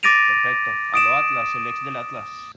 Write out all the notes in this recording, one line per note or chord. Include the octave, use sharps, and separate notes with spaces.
D6 A6 A#6 D7 D#7 F7
D#6 D7 E7